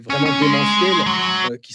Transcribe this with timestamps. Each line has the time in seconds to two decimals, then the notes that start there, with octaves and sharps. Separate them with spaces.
0.10 C#4
0.26 C#4
0.42 G#3
1.06 F#3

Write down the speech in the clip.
vraiment démentielles qui